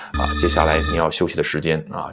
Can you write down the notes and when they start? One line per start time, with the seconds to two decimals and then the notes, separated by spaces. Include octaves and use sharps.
0.14 D2 D#6 A6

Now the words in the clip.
啊接下来你要休息的时间啊。